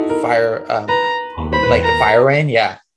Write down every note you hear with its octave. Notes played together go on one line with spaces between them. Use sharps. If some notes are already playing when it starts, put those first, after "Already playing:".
Already playing: D#4 E4 F#4 A4
A#4
B4 A#5
C5 B5
B4
B4
A#4 A#5